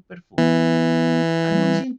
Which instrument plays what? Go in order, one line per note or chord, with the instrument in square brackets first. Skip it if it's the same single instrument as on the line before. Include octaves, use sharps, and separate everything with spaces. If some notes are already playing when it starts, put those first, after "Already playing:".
[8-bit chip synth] E3 [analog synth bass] B3
[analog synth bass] G3